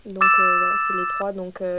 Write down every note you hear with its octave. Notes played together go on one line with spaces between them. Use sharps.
D6 E6 A6 E7